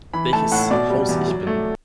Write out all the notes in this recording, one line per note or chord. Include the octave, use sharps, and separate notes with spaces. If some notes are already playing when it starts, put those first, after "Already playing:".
E3 B5
A3 A5
A2 F#5
B2 D5
G3
E2
F#3
A3